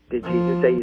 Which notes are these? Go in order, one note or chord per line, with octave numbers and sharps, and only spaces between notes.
F3